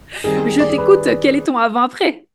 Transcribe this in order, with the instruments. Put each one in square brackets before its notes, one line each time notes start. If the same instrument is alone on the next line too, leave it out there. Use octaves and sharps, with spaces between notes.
[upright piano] D#3 G3 C4 D#4 G#4
D5
G#4
B4